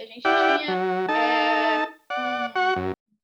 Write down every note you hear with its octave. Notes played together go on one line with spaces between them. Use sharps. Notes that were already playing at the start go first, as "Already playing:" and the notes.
E4 G4 D5 F#5 G5
F#3
D#4 A4 A5
D5 F#5
F#4 F#5 C#6
F#2